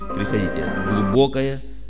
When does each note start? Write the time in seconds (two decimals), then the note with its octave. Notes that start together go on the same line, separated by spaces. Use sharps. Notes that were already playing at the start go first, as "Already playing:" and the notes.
Already playing: G3 D#6
0.10 C4
0.20 G6
0.28 D#3
0.48 C4
0.62 G2 G6
0.77 D#6
0.86 G3 D6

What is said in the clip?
приходите. Глубокое,